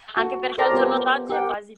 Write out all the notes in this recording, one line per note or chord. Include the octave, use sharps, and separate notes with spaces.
F#4 A4
A4 A#4 C5 D5 A#5
B3 F4 G4 C#5
G4 A#4 F#5 G5